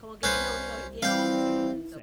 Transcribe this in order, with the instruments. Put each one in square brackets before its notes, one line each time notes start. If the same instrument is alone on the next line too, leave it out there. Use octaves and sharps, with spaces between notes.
[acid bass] C2 [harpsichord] C#4 B4 C5
[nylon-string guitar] E3 [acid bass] G3 [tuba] C4 [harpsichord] F5 G5